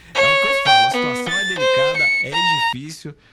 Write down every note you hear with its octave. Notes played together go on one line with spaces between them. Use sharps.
C#5
G5
B3
A6
C5
C#7
A#5